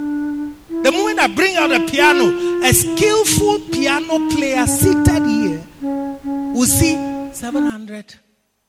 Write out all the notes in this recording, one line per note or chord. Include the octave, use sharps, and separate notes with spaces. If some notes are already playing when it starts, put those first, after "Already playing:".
Already playing: D4
E4
E4
F4
F4
E4
D#4
E4
D#4
D4
C#4
D4
C#4
C#4
D4
C#4
D4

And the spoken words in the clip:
The moment I bring out a piano, a skillful piano player seated here will see 700.